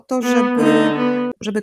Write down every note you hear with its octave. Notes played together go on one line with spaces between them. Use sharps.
B3
D3 D#4
B3